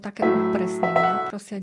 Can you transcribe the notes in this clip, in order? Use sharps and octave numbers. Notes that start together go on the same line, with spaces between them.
A2 F#3 A3 E5
E5
E5
F#5